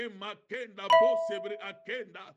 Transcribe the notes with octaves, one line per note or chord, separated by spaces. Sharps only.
E5 B5